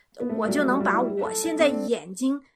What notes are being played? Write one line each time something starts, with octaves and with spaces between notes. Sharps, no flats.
B3
A3
G3
F#3
G3
G3
E4
A4
A4
C4
D4